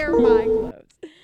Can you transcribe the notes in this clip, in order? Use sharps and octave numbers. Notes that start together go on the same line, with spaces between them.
E4
A#4
B3
A4